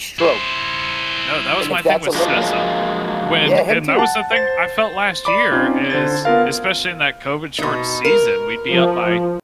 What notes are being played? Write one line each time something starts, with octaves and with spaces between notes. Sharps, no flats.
E4 C5
F3 F#3 G#3 A#3 D4 F4
F#5 A5
C5 A6
D5 B5 D6
C4 C#4 D#4 F4
D3 C5 G#6 A6
B3 F4 A#4 F5
B2 D#4
A#4
F3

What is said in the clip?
stroke. No, that was And my thing with Sessa. When Yeah, and that was the thing I felt last year is especially in that COVID shortened season, we'd be up by